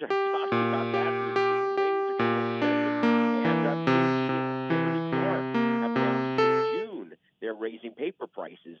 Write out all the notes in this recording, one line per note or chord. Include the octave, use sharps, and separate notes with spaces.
G4
A#2
G4
G4
G4
A#2
D4
A#3
E3
C3
C3
E3
C3
A#3
C3
A4